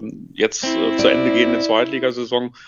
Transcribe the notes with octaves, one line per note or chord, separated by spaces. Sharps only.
C4 E4
D5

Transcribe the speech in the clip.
ähm, jetzt äh, zu Ende gehenden Zweitligasaison